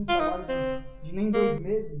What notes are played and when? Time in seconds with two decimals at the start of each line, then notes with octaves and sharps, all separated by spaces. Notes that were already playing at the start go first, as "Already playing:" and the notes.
0.09 F4
0.19 D#4
0.49 C4
1.34 A#3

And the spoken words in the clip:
um trabalho de de nem dois meses,